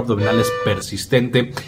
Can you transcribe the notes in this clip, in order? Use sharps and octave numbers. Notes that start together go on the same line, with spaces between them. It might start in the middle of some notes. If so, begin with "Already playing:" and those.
B4 D5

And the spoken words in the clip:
abdominal es persistente